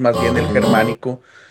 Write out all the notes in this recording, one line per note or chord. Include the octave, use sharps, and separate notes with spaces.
F2 C#4 F4 G4
F2 D3 D#3
G#2
D3 G3 G#3 A#3 C#4 D4
D2 A2 C6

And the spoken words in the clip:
más bien el germánico,